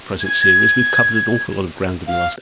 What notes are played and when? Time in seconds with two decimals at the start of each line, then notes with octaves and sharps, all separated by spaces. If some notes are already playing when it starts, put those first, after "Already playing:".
0.21 G#6
2.07 F5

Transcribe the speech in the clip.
present series. We've covered an awful lot of ground in the last